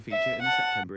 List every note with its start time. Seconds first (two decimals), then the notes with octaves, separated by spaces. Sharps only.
0.11 E5
0.42 F#5 A5